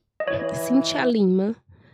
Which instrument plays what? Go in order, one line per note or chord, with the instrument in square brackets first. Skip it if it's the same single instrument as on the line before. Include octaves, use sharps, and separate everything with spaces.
[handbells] D#5
[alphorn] E3 [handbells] C#5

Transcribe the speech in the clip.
Cintia Lima,